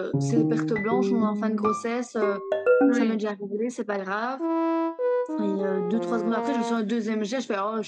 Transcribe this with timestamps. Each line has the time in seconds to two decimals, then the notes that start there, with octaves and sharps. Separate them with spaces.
0.13 C#3
0.36 D#3
0.76 B6
0.91 G3
1.20 G#3
1.65 D6
2.22 G4
2.52 D#5
2.66 B4
2.81 C#4
4.40 E4
4.99 B4
5.29 D#4
5.58 G#4
5.94 F3
6.31 A#3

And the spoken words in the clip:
c'est des pertes blanches, on est en fin de grossesse ça m'est déjà arrivé, c'est pas grave. Et euh, deux, trois secondes après, je suis un deuxième jet, je fais, oh, je